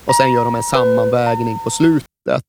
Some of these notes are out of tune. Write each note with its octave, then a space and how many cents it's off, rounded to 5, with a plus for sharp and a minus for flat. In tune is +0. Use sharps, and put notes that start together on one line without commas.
A#5 +30
B4 +35
A#5 -40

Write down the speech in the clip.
och sen gör de en sammanvägning på slutet.